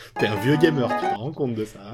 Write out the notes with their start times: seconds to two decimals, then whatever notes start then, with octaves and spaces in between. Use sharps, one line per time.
0.16 G#4 G#5
0.36 D4
0.53 B3
0.89 G#4 D#5
1.02 F#4 F#5 G5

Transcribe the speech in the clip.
t'es un vieux gamer, tu t'en rends compte de ça.